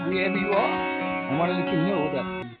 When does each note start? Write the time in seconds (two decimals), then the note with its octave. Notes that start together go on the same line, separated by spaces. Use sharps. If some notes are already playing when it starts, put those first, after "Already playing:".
Already playing: C#4
0.12 F#3
0.35 F#3
0.52 F4
0.56 C#4 D#4 F#4
0.79 C#4
1.01 F#3
1.22 F#3
1.45 C#4
1.67 C#4
1.89 F#3
2.11 F#3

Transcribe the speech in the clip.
wherever you are. I want to let you know that